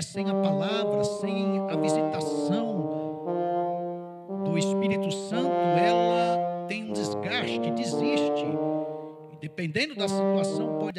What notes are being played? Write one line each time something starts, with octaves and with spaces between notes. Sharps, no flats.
G3
G#3
G3
D#3
D3
D#3
F3
G3
F3
G#2
A#2
D3
D#3
G3
D#3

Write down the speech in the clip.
sem a palavra, sem a visitação do Espírito Santo, ela tem um desgaste, desiste. Dependendo da situação, pode